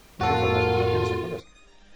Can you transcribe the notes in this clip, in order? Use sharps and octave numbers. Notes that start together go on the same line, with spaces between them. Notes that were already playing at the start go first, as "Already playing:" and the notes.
F2 A2 A#3 F4 F#4 A4